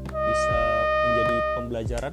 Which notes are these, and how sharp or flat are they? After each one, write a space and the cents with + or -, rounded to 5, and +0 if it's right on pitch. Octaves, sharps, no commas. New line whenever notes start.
D#5 -20